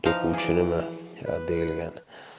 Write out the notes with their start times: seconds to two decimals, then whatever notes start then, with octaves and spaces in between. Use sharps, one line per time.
0.05 E3 F3 D#4 F5
0.33 G#4 D5
1.26 B4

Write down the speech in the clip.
to'kuvchinimi deyilgan